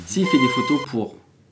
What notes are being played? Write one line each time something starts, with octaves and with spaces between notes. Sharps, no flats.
B4 C6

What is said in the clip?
S'il fait des photos pour,